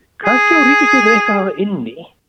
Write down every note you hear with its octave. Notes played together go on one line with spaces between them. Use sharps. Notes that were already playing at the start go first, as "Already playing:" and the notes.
G#4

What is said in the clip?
kannski á ríkistjóðin eitthvað hafa inni,